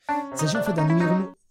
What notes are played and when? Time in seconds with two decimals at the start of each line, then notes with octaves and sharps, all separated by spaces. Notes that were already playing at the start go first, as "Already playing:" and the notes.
0.09 C#4 D4
0.32 C3
0.39 D#4
0.55 A3 D4
0.66 D4
0.78 C#4 D#4
0.90 E4
1.00 F#3 D#4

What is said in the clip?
il s'agit en fait d'un numéro